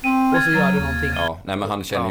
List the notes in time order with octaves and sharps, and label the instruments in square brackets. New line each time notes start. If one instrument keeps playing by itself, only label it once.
[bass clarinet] C4 [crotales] D#7
[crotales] F6 G#6 A6
[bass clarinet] F#3 [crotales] A6
[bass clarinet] D#2
[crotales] G#6 D#7 G7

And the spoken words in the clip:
och så gör du någonting. Ja, Ja, nej men han känner Ja.